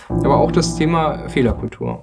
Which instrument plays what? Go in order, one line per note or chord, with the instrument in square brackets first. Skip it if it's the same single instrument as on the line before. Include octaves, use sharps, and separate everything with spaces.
[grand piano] A#1 E3